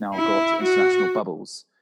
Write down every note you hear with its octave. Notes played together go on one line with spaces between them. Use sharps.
E4
F#4